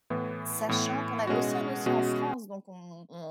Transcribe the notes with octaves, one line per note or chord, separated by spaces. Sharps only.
A2 E3 B3
A2 E3 B3
B2 G#3 C#4 F#4
B2 G#3 C#4 F#4